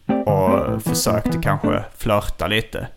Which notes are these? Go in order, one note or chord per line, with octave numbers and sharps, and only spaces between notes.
A3 C4 G4 D5
D3
A3 C4 G4 D5
A2
E3 B3
A2
E3 B3
D3
A3 D4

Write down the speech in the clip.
Och försökte kanske flörta lite.